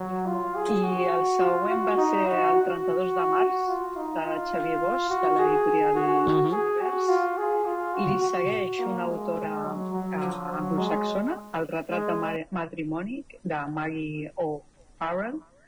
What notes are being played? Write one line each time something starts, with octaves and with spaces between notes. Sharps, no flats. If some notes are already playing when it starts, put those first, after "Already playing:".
Already playing: F#3
F4
G#4
F#4
F4
F#4
D#4
F#4
F#4
F#4
F4
D#4
F4
F#4
G#4
F#4
G#4
F#4
F4
G#4
F4
F#4
F#4
A#3
G#3
F#3
F#3
F3
F#3
G#3
G#3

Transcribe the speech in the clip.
i el següent va ser el 32 de març, de Xavier Bosch, de l'editorial Mhm. Univers. Li segueix una autora eh, anglosaxona, el retrat de ma- matrimoni, de Maggie O'Farrell,